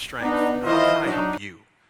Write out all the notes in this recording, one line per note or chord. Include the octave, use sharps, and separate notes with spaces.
B3 D4 D#4
D#3 E3 E4 F4 C5 D#5
F#3 D4 D#4